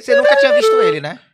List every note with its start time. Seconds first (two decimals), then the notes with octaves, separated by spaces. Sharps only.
0.10 C#5
0.23 D5
0.35 C#5
0.49 D5
0.62 A4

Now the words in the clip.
Você nunca tinha visto ele, né?